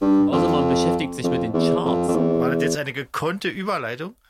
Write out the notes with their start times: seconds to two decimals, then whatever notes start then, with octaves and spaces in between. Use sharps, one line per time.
0.01 G2
0.32 F2
1.24 F2
1.53 E2
1.85 F2
2.08 F2
2.15 E2